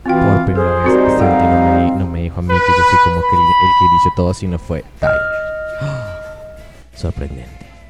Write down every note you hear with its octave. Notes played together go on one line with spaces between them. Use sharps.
E3 C4 F4 F#4 G5
G#4 A4 C5
G3 C4 D#4 F#4 A#4
C4 F4 A4 F5 F#5
B4
B5
D#5 F6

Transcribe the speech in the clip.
por primera vez Santi no me, no me dijo a mí que yo fui como que el, el que inició todo, sino fue Tyler. Sorprendente.